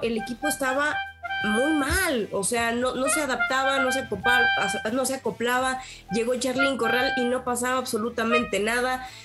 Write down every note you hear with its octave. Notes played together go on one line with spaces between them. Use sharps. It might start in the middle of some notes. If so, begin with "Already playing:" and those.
G5
G5
G#5
G5
F5
G5
D#5
F5
F5
G5
F5
G5
G5
G5
F5
G5
D#5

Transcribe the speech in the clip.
el equipo estaba muy mal, o sea, no, no se adaptaba, no se, acoplaba, no se acoplaba, llegó Charlín Corral y no pasaba absolutamente nada.